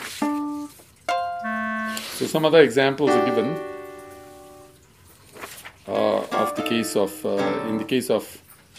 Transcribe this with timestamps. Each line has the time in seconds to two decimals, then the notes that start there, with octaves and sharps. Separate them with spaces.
0.22 D4
1.09 C5 F5
1.43 A3
3.07 D4 F#4 G4
5.95 C#4
6.31 A#3 D4 F4 C#5 F#5 G5
6.57 D#4 A4 F5
7.37 B2 D3 F#3 C#4 A4 G5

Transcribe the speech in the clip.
So some other examples are given uh, of the case of, uh, in the case of